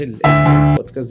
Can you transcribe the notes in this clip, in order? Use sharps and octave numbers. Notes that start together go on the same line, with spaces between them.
D2 E5
D2